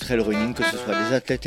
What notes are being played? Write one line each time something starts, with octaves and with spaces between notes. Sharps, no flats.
E3
B2 D4
B2
E4
B2
B2 E4